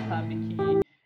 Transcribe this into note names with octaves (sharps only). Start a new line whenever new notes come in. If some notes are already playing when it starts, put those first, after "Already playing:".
Already playing: A2
E3
E3 G4